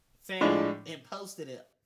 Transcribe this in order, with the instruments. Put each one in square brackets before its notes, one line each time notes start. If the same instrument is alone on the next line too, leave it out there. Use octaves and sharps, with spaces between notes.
[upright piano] A2 F3 G#3 D4